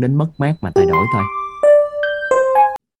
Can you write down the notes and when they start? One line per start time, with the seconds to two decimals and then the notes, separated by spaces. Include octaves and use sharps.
0.76 G4
0.93 C6
1.20 D6
1.63 D5
2.03 G6
2.31 C5
2.55 G#5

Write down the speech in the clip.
đến mất mát mà thay đổi thôi.